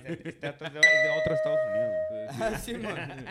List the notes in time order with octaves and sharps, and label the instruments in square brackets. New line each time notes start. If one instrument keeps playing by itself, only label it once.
[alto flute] D#5 [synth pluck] B6